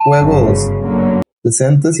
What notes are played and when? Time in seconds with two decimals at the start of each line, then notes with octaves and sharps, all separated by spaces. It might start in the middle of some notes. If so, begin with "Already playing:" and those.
Already playing: A5
0.18 G1 F#2 C#3
0.82 G1 F#2 D3 F#3 A#3